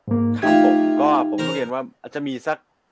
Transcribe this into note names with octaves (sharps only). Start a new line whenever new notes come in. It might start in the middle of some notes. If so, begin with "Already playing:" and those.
G#2 A#3
A3 D#4 F4 G4 G#6
A#4 C5 A#5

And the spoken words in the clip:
ครับผมก็ผมต้องเรียนว่าอาจจะมีสัก